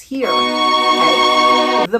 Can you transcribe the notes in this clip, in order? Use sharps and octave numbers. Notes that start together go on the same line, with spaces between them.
B3 D#4 F#4 C#6